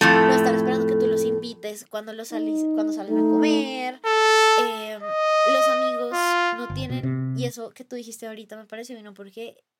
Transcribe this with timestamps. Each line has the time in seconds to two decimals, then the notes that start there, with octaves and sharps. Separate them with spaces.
0.01 F2 A2 A3
2.32 D#4
3.08 A3 D#4
4.06 A4
5.03 D#5
6.13 F4
6.70 G1
6.90 B2
7.03 C3